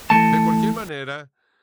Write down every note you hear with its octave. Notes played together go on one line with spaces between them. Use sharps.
E3 A3 A5